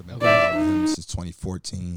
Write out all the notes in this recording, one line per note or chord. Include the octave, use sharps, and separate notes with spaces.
D5 E5
D#4